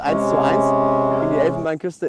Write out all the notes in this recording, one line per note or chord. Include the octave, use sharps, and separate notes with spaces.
C3 G#3 C#4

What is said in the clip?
1 zu 1 gegen die Elfenbeinküste.